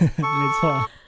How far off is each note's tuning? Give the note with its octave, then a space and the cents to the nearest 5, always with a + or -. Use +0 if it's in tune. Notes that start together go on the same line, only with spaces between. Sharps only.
A4 +0 C#6 +0